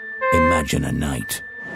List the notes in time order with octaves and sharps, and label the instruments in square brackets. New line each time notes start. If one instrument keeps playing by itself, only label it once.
[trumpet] C5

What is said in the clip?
Imagine a night